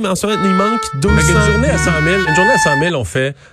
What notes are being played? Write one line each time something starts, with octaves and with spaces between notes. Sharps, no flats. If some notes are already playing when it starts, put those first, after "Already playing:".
A4
D2 D3 D#3 A#4
F#4
A5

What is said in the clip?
Mais en ce moment, il manque 200... une journée à 100 000, une journée à 100 000, on fait